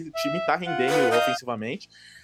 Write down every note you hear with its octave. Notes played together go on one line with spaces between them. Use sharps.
E5
F4 F#5
B4
D#5 F5 D#6 G6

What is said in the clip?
o time tá rendendo ofensivamente.